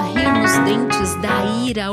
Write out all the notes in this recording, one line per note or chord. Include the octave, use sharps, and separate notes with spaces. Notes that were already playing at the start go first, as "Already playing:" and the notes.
Already playing: A2 F#3 A3 D4
E4
C#4
E4
F#4
C#3 F#3 B3
G#4
B2 F#3 B3